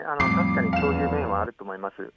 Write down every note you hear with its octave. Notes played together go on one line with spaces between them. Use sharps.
F2 A2 G3 D6 C7
E2 F5 E7